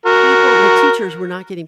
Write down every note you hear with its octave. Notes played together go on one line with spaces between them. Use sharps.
F#4 A#4